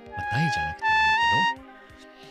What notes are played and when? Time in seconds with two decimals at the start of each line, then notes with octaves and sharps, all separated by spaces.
0.12 G#5
0.83 A5
1.18 A#5